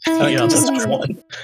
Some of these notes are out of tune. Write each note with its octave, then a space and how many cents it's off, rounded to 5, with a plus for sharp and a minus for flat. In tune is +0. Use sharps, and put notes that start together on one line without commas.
E4 -30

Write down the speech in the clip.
I Yeah, just that's true. one.